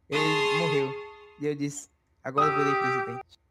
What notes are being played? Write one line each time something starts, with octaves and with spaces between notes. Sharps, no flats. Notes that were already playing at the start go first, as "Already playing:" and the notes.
G#4 A5 C6 C#6 D#6 F6
G4 D#6 E6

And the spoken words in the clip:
Ele morreu. E eu disse, agora eu virei presidente.